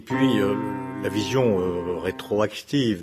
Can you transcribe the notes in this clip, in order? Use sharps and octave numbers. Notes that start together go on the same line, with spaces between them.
C3 C4